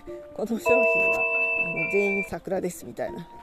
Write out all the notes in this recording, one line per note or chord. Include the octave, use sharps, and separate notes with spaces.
A#4 E5 B5 E7
D7